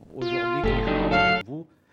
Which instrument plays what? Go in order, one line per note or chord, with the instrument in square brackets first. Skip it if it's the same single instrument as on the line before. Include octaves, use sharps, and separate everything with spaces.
[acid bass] F4
[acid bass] F#1 [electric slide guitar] A2 G4 [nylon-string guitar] A4
[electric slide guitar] F#3 D4 D#4 [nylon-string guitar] G3
[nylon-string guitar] D2 F#3 [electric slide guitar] A4 [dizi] F5